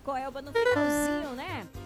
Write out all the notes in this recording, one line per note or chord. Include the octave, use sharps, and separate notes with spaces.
A#4
B4
D4